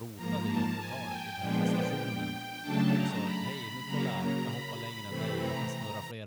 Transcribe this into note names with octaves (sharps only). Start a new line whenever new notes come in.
G#2 F3 A#3 A#5
A5
G#5
G5
A#2 F3 G#3 B3 D4
C#3 F#3 A3 D4 A5
A#5
B5
C#3 F#3 A#3 A#5
A#5
B5
B5
C3 E3 A3 C4 B5
A#5
A#5